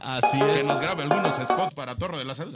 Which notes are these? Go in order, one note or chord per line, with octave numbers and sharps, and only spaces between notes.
G#5
G#3
F4
F4
C#4
F#4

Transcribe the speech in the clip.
Así es. Que nos grabe algunos spots para Torre de la Salud.